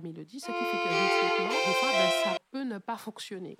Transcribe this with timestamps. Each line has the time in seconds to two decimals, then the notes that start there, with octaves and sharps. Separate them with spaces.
0.47 F4 A4
0.91 G4
1.50 C5 G5
1.91 F4 E5